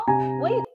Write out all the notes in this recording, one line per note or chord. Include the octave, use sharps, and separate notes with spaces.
C3 G#5 A#5